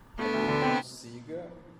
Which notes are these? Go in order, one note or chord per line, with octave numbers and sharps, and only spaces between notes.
A3 B3 D4
D2
D3
C4